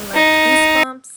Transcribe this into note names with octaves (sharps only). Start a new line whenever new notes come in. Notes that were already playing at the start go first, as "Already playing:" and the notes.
D#4